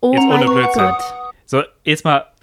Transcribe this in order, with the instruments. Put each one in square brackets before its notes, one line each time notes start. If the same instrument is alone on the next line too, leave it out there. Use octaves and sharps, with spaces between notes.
[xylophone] F#5 A#5
B4
B4 C#6
F#5
F#5 D#6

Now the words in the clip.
Oh Jetzt ohne mein Blödsinn. Gott. So, jetzt mal,